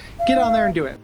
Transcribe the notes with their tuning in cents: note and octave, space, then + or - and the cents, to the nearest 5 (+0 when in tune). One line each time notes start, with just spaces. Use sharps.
F5 -35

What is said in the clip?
get on there and do it.